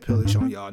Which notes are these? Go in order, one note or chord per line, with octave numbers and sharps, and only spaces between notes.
G#2 A#3
G#2 D4
C4